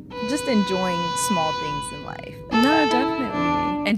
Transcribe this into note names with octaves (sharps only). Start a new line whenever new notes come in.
B4
A4
E4
D4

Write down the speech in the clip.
just enjoying small things in life. Like No, that. definitely. And